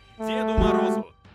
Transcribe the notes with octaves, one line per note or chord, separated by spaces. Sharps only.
A3
F#3 G#3 F#4 G4